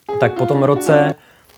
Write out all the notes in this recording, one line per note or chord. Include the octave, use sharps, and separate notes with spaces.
G#4
F#4
F4
D4
F#4
C#4 F4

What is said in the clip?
tak po tom roce